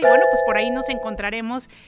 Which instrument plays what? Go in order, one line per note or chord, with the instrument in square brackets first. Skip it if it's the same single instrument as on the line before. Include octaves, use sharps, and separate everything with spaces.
[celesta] B4 C5 E5 G#5 A6